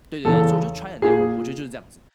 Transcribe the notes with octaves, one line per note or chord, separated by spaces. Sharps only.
E2 C#3 E3 A4
A#2 G#4